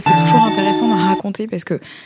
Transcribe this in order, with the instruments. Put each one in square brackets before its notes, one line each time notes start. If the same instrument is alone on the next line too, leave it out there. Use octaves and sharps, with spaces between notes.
[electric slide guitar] D3 E3 D4 [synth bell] A5
[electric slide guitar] D#4 F#4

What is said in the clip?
c'est toujours intéressant de raconter, parce que